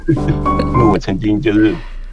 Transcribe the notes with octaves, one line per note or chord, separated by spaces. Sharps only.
D2 D3 G3
D2 D3 G3 C#6
D3 G3 C6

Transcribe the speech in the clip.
因为我曾经就是